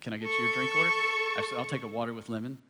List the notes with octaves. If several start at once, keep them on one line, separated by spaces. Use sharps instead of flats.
A4 C#6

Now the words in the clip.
Can I get you your drink order? I said, I'll take a water with lemon.